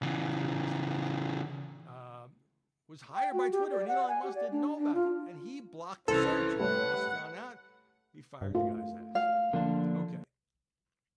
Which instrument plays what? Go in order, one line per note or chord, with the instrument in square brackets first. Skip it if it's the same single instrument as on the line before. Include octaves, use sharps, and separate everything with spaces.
[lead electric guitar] C#3 E3
[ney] G5
F#4
G4
D5
F#5
G#5
G4
D5
D4
D4
F4
[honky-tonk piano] C2 [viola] E3 C#4 [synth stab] A4 [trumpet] C5
[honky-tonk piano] G3 A3 C#5 [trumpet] B4 [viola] F#5
[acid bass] G2
[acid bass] A3 [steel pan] F4
[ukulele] F5
[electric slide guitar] D3 F3 D4 [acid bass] A#3